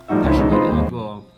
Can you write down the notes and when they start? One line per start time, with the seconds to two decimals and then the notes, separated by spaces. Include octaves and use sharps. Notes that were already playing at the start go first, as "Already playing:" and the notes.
0.08 A2 F3 G3 D#4 F#4 E5
0.24 C#2 C#4 D#4 E4 C5
0.38 B2 E3 G#3 D#4
0.51 G#3 C4 D#4 F4 B4 C5
0.71 D#2